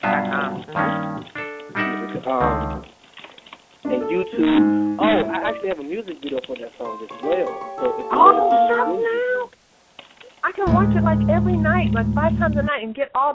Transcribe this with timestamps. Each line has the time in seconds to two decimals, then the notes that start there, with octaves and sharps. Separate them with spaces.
0.03 G2 B2 F#3 B3 F4 E5
0.75 G2 D#3 A#3 C#4
1.35 D4 A4
1.75 G3 D4 D#4 A#4 E5 F#5
2.40 C#2 D3 D#3 C4
3.85 D4
4.00 A4
4.33 A#3
4.55 G#2
5.00 G#2
5.22 E4
5.42 D5
6.85 C5
7.10 C#5
7.23 G4
7.46 C#5
7.61 C#6
7.78 A4
8.01 A5
8.16 B3
8.27 F5
8.51 A#3
8.73 A4
10.67 D2 A2 G#3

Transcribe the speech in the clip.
Dot com. Mhm. yeah, um, and YouTube. Oh, I actually have a music video for that song as well. So if you Oh, want to see the music, now. I can watch it like every night, like five times a night, and get all